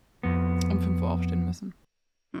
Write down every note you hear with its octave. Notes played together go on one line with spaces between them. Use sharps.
F2 B3